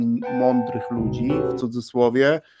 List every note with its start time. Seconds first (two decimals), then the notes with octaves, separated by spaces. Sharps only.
0.22 B4 F#5 G5 A5
0.96 G1 C#2 B2 D#4
1.30 C4 C#4 F#4 G4 A4 B4